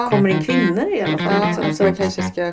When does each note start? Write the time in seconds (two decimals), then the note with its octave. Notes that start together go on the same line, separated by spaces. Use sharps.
0.12 C#3
0.31 D#3
0.50 F3
1.06 D#3
1.20 F3
1.32 F#3
1.44 F3
1.63 D#3
1.82 F2
2.01 F#2
2.19 F#2